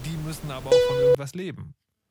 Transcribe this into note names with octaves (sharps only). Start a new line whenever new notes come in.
B4